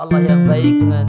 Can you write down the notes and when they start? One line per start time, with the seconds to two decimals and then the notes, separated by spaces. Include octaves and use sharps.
0.11 F3
0.29 F3
0.45 B2
0.64 D4
0.81 G#2